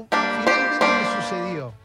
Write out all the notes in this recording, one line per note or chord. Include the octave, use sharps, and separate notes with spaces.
G3 A#3 D4 G4
G4 C5
G3 A#3 D4 G4 C5